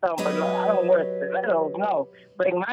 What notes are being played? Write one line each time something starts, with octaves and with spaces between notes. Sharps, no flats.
F#3 G4 B4 C#5 D#5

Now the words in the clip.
something, but I don't wear stilettos, no. Break my